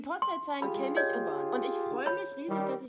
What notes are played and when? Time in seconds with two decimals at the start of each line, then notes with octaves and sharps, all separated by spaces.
0.22 C6
0.62 F4 G4 G#4 B5
0.97 C#5 D#5
2.06 C#5 B5
2.49 D#3 G3